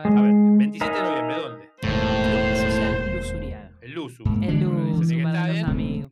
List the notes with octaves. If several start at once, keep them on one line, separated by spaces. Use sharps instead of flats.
G#3
D#4 A#4 E5 G#5 A#5
E1 D#2 A2 C5
G#2 A#3
D3 E3 G#3 D4
E3
E1 C#3 A3 C4